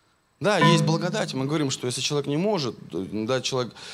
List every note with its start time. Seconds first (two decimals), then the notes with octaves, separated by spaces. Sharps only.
0.61 D#3 G#3